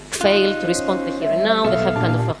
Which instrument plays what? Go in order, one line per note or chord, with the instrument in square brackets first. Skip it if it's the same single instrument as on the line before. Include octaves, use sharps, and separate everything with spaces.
[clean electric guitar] D#4 F4 [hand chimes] F#6
[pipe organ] C#4 C5
[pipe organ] G3 [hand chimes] E5
[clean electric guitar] B1 B3 A4 [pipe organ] F5
[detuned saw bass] A#2 [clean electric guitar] D4 A5 [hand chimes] G4